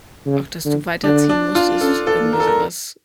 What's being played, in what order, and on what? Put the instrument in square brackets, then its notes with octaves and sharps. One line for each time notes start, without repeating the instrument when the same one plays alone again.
[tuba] C#3
D3
[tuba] D3 [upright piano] D4
[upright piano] D4
F4
[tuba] C#4 [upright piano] A4
[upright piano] A4
[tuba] A#3
[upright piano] A#4
A4
A#4